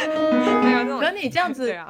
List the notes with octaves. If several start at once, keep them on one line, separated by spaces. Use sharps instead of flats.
D#4
D#4
B3
G#4
B3